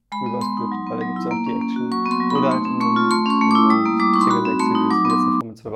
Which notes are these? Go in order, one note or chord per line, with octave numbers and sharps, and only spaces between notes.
G#3 B5
B3
G#3 C6
D#4
F#3
B3
F#3
E4
A#3
C#4
A#3
F#4
F#3 C#6
B3
C6
F#3
B5
D#4
A3 C6
C4
A3 C#6
F4
A3 C6
C#4 C#6
A3
D6
E4
G3 D#6
A#3
G3 D6
D#4 C#6
C6
F#4 B5
C4
A3 C6
D#4
F#3 D6
B3 C6
F#3